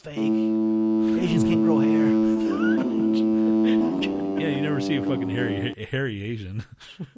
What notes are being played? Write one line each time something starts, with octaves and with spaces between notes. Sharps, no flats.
A2
B2
A2
A2
G2
A2
C3
B2
A2
E2
F#2
G2
G2
F#2
G2